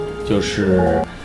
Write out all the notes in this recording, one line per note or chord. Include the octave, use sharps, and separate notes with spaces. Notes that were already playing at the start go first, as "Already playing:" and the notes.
Already playing: D#3 G#4
D#3
G#3
G#2
G#4
G#3 A#4
C#5
D#2 G#5
F#5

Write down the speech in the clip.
就是，